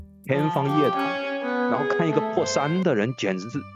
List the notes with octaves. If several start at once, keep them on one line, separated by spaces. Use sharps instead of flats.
F3
G4
C#4
B3
G#4
A3
C5